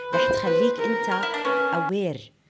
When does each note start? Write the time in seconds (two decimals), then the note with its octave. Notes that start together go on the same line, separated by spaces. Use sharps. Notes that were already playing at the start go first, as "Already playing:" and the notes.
Already playing: B4
0.13 C5
0.46 B4
0.79 A#4
1.11 A#4
1.23 E4
1.34 D4
1.44 C#4 B4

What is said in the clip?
رح تخليك انت aware